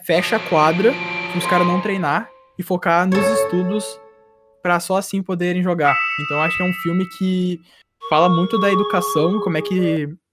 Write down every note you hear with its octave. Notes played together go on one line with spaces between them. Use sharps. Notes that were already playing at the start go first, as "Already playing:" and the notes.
F3 F#3 D7
C#4 D#4 C5
A4 C#5
D#6 E6 B6 C#7 E7
A#4 C#6
G#4
D5